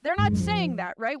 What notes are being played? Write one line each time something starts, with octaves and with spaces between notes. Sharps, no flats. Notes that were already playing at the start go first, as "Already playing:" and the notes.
G#2
G#3
F#2
F3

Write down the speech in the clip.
They're not saying that, right?